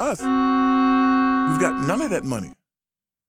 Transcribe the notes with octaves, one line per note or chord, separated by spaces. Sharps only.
C4 F#4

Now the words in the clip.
us. We've got none of that money.